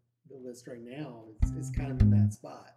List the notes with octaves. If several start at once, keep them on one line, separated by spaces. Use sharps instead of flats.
C3
C3
G#2